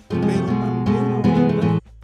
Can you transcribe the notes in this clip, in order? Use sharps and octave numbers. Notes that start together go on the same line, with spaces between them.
C3 F3 G#3 A3
G#3
A3
B2 G#3
B2 G#3 A3
C3 E3 G#3 B3
B3
A3
A2 E3 G#3